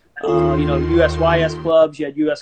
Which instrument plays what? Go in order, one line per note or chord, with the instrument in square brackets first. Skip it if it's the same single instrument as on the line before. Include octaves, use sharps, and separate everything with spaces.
[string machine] D#2 D#3 C6 [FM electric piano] F4 A4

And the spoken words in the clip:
uh, you know USYS clubs, you had U.S.